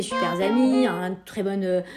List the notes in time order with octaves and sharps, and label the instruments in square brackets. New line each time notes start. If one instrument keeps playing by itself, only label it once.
[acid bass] A#3 [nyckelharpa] C5
[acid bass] C#4 [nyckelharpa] A#4
[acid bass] G#3
[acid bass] A#3 [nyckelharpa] G#4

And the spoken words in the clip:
super amis, un très bonne, euh,